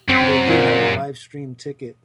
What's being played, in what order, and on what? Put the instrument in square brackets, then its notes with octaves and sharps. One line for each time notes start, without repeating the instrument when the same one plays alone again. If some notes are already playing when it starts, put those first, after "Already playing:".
[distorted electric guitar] F#2 [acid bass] C4
[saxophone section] A#2